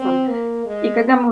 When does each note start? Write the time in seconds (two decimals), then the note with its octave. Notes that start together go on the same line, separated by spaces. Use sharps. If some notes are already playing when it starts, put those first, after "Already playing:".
Already playing: C4
0.28 A#3
0.66 G#3